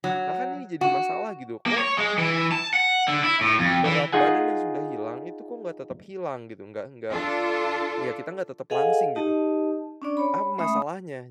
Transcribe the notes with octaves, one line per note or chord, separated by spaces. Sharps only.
F#3
F#4
A#3
C#5
G#3
E3
A5
F#5
D3
E4
A2
F2
E3
D#4 F4 G#4 F#5 G#5
D4 F4 A4
G#4 A4 D#5 F5 F#5 G#5
D#4 G4 D#5 A5
C#4 D4 D5
C#5 B5
G#3 A3 C#4 E5 B5 D#6